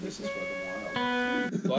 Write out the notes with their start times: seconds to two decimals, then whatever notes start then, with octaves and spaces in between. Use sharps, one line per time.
0.22 C#5
0.96 B3 B4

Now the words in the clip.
This is fucking wild. Well,